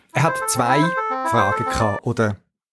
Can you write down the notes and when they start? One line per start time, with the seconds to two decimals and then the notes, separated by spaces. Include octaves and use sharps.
0.13 E4
0.27 C5
0.41 A4
0.55 C4
0.69 E4
0.82 C5
0.97 A4
1.10 C4
1.24 E4
1.38 C5
1.51 A4
1.66 C4
1.80 D5